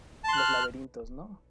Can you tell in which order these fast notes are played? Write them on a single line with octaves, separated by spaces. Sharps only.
A5 C6 F#6 F6